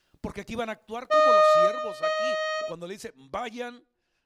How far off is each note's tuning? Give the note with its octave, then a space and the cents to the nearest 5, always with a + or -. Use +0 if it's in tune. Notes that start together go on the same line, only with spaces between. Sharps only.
D#5 -15
D#5 +10